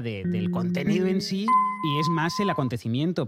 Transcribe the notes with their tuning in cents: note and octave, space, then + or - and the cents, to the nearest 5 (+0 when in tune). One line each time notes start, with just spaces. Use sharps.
F3 +25
G#3 -25
C6 -40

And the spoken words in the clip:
de- del contenido en sí y es más el acontecimiento.